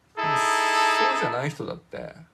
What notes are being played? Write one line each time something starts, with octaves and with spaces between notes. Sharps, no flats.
D#4 E4 G#4 A4